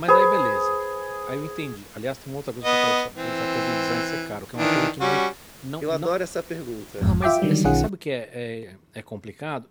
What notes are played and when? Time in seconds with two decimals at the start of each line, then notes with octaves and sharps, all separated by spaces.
0.08 G#4 B4 C5 B5
2.64 B3 D#5
3.16 E3 C4
4.57 D#3 E3 D4
5.01 G3 C#4 F#4
7.01 G1 F2 G#2
7.22 F4 E5 G5 D6
7.42 D3 D#3 F#3 G3
7.64 B1 D#3 C#4 F4 G#4 F#5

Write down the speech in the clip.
mas aí, beleza. Aí eu entendi. Aliás, tem uma outra coisa que eu quero saber, essa coisa de design ser caro, que é uma coisa que não. não eu não- adoro essa pergunta. Porra, mas assim, sabe o que é, é, é complicado?